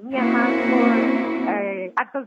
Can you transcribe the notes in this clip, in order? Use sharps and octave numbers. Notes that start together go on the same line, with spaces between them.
A#3 C4 C#4 E4 F#4 C5